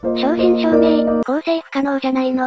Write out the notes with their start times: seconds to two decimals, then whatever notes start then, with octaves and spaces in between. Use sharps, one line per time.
0.03 A#3 F4 C5 D#5
0.37 A#3 F4 C5 D#5
0.72 A#3 D#4 A#4 D5
1.07 A#3 D#4